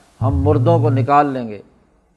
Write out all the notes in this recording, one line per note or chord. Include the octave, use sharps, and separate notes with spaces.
A2
E2
G2
A#2